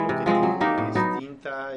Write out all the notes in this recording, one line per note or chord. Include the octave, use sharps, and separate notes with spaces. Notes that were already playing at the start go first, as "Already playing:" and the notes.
Already playing: E3 G#3
C3
F3 G#3 C4
F#3
A#3 D#4 G4
A2
F#3 B3 D#4